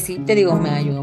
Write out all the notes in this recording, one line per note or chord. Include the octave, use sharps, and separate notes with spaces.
C#3
F3 G#3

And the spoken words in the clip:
sí, te digo, me ayudó